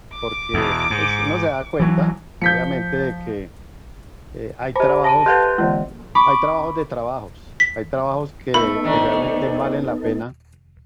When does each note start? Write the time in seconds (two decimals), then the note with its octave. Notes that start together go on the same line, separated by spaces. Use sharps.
0.13 D6
0.54 E2 B2
0.90 G#2
1.80 E3 F#3
2.42 F3 G6 B6 C#7
4.76 G4 C5 A#5 B5 D6
5.04 A5 A#6 D7 D#7
5.26 G4 A4 B4 C6 F#6 G6
5.58 D3 E3 G#3
6.15 B5 C#6 D6
7.60 B6
8.54 A3 B3 D#4 A4 B5
8.83 C3 D#3 D4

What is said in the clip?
porque pues, uno se da cuenta, obviamente, de que eh, hay trabajos, hay trabajos de trabajos, hay trabajos que, que realmente valen la pena.